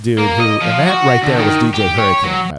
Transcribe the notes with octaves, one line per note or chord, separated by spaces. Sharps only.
A#3
D#5
F3
F#4
D2
D#3
G4
C#5
F#3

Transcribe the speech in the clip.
dude who, and that right there was DJ Hurricane, by